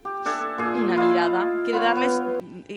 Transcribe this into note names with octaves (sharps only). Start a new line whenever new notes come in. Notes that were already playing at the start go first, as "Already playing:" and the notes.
G4
D4 A4 E5 G#5
A#2 G#4
E4 F4 D#5 A5
B3 F4 B4 C#5
B3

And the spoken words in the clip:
pues, una mirada, quiere darles mm,